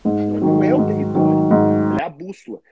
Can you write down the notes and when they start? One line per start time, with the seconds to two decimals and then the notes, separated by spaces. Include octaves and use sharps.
0.05 G#2
0.42 D#3 F#3
0.78 G#2
1.15 D#3 F#3
1.51 G#2